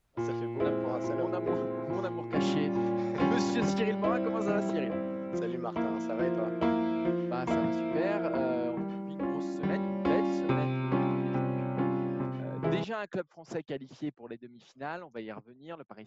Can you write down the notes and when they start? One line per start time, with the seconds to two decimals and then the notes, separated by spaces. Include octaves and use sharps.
0.17 A#2
0.60 G#3 C4 E4
1.04 A#2
1.46 G#3 C4 E4
1.90 A#2
2.33 G3 C#4 F4
2.75 A#2
3.18 G3 C#4 F4
3.62 G3
4.04 C4 E4
4.48 G3
4.90 C4 E4
5.33 F3
5.76 A#3 E4
6.19 F3
6.61 A#3 E4
7.05 F3
7.47 A#3 E4
7.91 F3
8.33 A#3 E4
8.77 G3
9.19 C#4 F4
9.63 G3
10.05 C#4 F4
10.49 C3
10.91 G3 C#4 F4
11.34 C3
11.77 G3 C#4 F4
12.20 C3
12.63 E3 G#3 E4